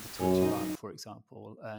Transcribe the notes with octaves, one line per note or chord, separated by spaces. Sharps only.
F#2 C#4
D#4